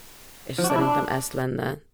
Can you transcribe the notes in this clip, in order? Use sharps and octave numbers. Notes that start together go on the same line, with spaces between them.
F3
F#4
D4
E4
D4